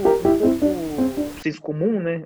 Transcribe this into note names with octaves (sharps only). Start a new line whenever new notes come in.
G4 A#4
E4 G4
C4 E4
D4
C4
D4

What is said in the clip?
um pouco comum, né?